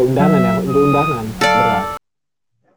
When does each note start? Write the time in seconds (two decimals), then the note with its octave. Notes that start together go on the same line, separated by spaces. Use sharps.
0.20 F#3 E5
0.70 D#6
1.41 A4 D5 F5